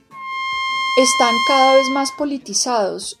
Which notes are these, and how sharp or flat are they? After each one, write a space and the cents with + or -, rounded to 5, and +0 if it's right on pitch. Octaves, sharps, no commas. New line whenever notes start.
C6 +25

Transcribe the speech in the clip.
están cada vez más politizados.